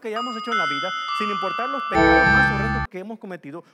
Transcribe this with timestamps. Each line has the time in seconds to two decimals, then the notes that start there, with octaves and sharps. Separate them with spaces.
0.16 D#6
0.51 E6 F#6 C7
1.08 D6
1.95 C2 E3 F3 E4 A4 G5 A6 C#7
2.26 C#2 C#4 A5